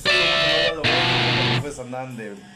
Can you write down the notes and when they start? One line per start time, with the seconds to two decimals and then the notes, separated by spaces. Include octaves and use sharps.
0.07 D5 E5
0.84 B2 F3